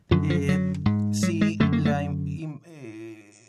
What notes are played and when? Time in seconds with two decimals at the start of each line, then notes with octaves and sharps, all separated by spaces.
0.11 F#2 D3 F3
0.30 F3
0.49 F#3
0.86 G#2
1.23 F#3
1.41 G#3
1.60 F#2 D3 A3
1.73 A#3
1.85 A3